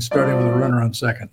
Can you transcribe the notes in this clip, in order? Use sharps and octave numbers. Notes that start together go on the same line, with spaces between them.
G2 F3 C4 D5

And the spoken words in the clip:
starting with a runner on second.